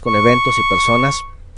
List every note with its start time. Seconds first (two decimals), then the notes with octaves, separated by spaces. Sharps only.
0.07 C#6